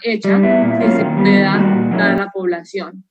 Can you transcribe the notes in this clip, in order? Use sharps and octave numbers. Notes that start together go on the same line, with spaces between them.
G3
B3 E4
A#2
F#3 A#3 C#4 F4
D#3
G3 B3
D#3
G3 A#3 D#4 F#4
A#2
F#3 A#3 C#4 E4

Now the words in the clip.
hecha que se pueda dar a la población.